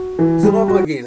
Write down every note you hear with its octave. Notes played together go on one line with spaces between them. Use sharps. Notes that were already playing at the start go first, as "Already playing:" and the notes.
Already playing: F#4
E3
G3
F#4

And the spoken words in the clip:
זה רוב רגיל.